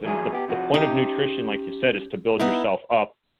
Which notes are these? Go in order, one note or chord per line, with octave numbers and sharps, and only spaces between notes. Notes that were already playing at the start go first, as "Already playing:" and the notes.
E3 F#3 G#4
B3 G4
C3 F3 F#4
C#4 D#4 G4 G5
B3 D#4 E4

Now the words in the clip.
And the, the point of nutrition, like you said, is to build yourself up